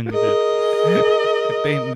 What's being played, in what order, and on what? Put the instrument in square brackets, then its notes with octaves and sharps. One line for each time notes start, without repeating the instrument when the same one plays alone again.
[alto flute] G#4 [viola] A#4 D#5